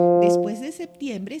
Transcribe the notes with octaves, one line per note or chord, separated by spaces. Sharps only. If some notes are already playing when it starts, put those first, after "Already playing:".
Already playing: F3